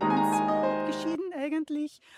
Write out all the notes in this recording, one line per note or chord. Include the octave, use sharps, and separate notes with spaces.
D#2 D#3 G#3 D#4 A#5
G#5
A#5
G#5
D#5
C5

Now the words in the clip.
ganz äh, abgeschieden eigentlich.